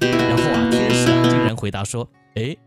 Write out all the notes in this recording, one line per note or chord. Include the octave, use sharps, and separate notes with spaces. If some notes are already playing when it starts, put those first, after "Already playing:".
B2 G4
E4
B2 F#4
B2 F#4
A#3
B2
B2
B2 E4
B3